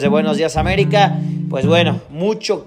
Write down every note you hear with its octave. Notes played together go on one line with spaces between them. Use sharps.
G3 A3
C2 G2
D3 F3
A#2 F3 G3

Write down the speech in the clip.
de Buenos Días América. Pues bueno, mucho